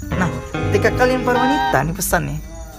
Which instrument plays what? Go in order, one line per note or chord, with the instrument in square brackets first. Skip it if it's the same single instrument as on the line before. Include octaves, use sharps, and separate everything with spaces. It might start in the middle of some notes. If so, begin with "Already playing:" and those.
[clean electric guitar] D#2 B2 [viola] G#4 C5
[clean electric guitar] D#3 B3 [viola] C4 G#4
[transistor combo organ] G5 A#5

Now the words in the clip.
nah ketika kalian para wanita nih pesan nih